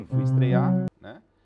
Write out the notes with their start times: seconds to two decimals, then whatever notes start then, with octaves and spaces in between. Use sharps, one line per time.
0.11 C3
0.50 F#3